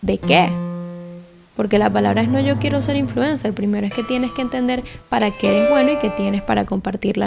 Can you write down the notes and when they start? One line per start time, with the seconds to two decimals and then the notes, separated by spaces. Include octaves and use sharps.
0.23 F3
1.70 G#2 B2 A3 A#3
3.91 E3
5.20 C5
5.44 G3 D4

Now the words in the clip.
¿De qué? Porque la palabra es no yo quiero ser influencer. Primero es que tienes que entender para qué eres bueno y qué tienes para compartirla